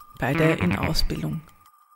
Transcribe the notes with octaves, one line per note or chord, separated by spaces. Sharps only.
E3
D3
E3
G2
G2
F2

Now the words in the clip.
beide in Ausbildung.